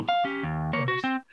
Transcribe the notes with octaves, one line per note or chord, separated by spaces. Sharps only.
F5
C#4 G4
D#2
A#3 C#5
F#4
C4